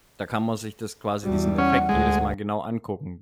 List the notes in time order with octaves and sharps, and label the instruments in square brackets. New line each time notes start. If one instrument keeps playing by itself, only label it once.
[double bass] E2 G3 [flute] F#4
[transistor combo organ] C#4 [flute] F#5
[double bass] D2 [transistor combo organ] G#3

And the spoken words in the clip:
da kann man sich das quasi diesen Effekt jedes Mal genau angucken.